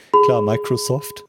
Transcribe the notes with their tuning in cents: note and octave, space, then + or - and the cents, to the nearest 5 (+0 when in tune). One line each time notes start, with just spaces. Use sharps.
G#4 +0 B5 +35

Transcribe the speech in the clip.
klar, Microsoft.